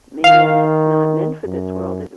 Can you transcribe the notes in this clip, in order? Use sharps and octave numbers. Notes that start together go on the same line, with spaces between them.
D#3 F5
F#2